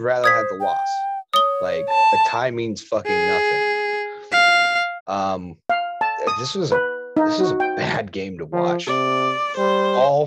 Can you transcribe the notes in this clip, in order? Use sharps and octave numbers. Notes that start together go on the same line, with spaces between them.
C5 D#6 G#6 B6
G5
C#5 D#6 G7
A5
G#4
F5
F5
A5
D#6
B4
D#4
F#4
G5
F3
C3 D5
G3 C5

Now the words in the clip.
rather have the loss. Like a tie means fucking nothing. Um, this was a this is a bad game to watch. All